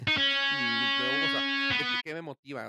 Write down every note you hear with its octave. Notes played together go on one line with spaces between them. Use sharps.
D#4
C#4
B3